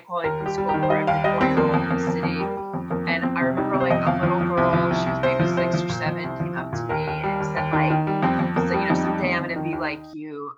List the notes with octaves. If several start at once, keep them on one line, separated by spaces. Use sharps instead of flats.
D#2 A#4
G3
G4
G3
D#3 G4
C5
G3 D#5
D#2 F5
G3 D#5
D#2 C4
F2 A#3
F2
F2
F2
F2
G3
G3
F2
F2 A#3
F2
F2 C4
C3
G3 D#4
C3
C5
F2 D#5
F2 F5
F3
F3
C2
F3
C2
C2
C2 C5
F3
C2 C5
F3
A#2
F3
C2
F3
C2
A#2
D#2 A#4
D#2
G3
D#2
D#2
D#3
D#3
G3
F2 C4
F2
F2 A#3
G3
F2 D#4
G3
F2
F2
D#3
D#2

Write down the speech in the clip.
quality preschool for every four year old in the city. And I remember like a little girl, she was maybe six or seven, came up to me and said like, so you know, someday I'm gonna be like you.